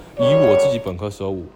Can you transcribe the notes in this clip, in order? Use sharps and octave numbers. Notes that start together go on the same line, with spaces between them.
F#2 D3 G3 C#5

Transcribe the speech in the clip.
以我自己本科时候